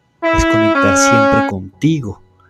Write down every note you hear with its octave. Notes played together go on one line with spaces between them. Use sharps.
E4
C#4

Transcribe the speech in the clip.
es conectar siempre contigo